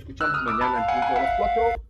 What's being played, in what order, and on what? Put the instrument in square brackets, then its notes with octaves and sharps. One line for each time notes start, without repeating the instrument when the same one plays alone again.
[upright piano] E6 F#6
D#6 F6
D6 E6
A5 B5
[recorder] F5
[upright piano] F#5 G#5
F#5 G#5
E5 F#5